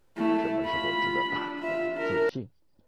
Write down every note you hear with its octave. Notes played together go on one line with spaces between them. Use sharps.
A3 E4
F4 B5
D4
F4 E5
D4 A#4